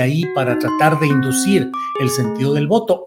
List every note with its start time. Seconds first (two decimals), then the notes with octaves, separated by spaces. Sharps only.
0.23 F#4
0.50 D#4
0.68 C6
1.10 C4
1.74 D6
1.95 G#4
2.24 A3